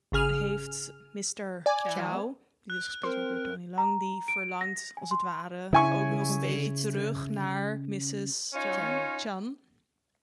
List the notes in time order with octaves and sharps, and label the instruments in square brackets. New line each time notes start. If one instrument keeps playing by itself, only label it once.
[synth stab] G#1 C#3 G#4 F6
D5 G#5
[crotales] F#6
[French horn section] C4 [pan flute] A#4 [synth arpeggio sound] C5
[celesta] A#5
D7
A#6
G#5
C6
[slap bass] C#3 [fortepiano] E4 G#5 C#6
[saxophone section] C#4 D#4 F4 C#5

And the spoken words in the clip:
heeft Mr. Chow, die dus gespeeld wordt door Tony Lang, die verlangt als het ware ook nog, Nog een beetje terug, ja. naar Mrs. Chan. Chan.